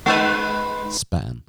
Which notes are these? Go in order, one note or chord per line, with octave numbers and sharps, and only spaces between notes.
G#3 D#4 B4